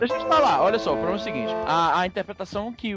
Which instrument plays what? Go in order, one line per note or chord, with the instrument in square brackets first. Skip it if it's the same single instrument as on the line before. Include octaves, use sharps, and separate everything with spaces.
[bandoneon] A2 [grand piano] C5 E5
[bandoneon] A3
A2
A3
A3
F3